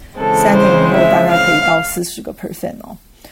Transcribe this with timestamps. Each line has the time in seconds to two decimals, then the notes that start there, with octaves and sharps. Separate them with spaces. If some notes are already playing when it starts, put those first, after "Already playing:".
0.19 C#3 E3 G#3 C4 A4
0.56 C5
0.93 E5
1.31 F5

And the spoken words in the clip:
三年以后大概可以到四十个 percent 哦。